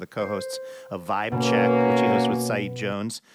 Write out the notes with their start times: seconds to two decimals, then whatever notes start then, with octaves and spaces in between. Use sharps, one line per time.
0.19 C5
1.32 B2 A#3 C#4 F#4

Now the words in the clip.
the co hosts of Vibe Check, which he hosts with Saeed Jones,